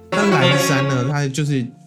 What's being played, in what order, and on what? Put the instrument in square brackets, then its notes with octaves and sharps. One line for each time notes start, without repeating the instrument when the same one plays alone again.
[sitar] F#3
E4
F#4
F3
C#4